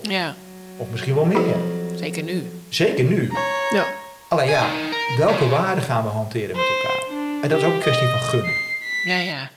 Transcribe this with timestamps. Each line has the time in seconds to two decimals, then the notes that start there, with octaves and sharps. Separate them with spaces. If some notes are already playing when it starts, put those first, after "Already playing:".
0.18 F#3
1.35 F2 G3 E4
3.31 C#5 A#5
4.49 G#5
4.62 D#3
4.92 A#4
5.28 C#3
6.56 C5
7.09 D4
7.52 G4
7.84 D#5
8.46 C7
8.84 B6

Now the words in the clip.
Ja. Of misschien wel meer. Zeker nu. Zeker nu. Ja. Alleen ja, welke waarde gaan we hanteren met elkaar? En dat is ook een kwestie van gunnen. Ja, ja.